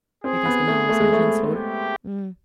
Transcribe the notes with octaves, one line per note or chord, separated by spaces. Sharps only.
C4 G#4
B3
A3
A3
G#3
A3
G4